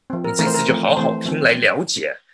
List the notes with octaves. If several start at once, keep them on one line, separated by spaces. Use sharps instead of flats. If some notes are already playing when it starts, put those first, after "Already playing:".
F3 C4
A#4
E3 A3 C4 A#4
C5
A#4
F3 A3 C4
E3 A3 C4 C5
F3 C4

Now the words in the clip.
你这次就好好听来了解。